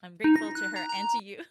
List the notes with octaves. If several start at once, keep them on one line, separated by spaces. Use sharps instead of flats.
D#4
A#6
F#6
A#5
A#5